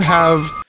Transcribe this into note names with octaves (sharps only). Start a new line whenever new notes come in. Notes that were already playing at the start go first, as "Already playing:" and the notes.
C7
C#6
D6
D#6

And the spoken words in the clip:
have